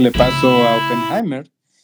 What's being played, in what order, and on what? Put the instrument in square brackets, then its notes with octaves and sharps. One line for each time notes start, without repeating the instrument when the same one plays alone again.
[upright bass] C#3 A3 [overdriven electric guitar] E4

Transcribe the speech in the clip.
le pasó a Oppenheimer.